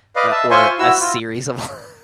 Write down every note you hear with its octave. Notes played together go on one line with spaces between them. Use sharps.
B4 D5 D#5 F5
E5 A5
F4 C5 E5 G#5 C6 C#6
E4 F#4 E6
F4